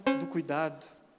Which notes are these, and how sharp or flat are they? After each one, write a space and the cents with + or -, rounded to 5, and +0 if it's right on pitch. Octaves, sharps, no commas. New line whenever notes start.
C#4 -25 C5 +0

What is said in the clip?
do cuidado.